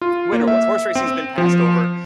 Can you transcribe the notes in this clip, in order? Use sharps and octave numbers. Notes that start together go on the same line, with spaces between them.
F4
A#3
E5
C4
F3